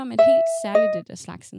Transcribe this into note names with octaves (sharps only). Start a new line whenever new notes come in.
E5
D#5